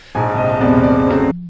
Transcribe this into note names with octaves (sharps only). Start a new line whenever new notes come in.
A#1 G#2 F3 G#5
D#5
E2 C3 F3 G#3 B3 D5
D5
C#3 F#3 A3 C4 C5